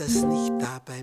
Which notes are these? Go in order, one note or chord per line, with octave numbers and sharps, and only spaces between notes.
A#3
G4
C5